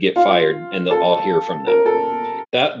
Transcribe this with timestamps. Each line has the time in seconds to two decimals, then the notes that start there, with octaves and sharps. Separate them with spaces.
0.16 F4
0.91 A4
1.67 A#4
1.86 A4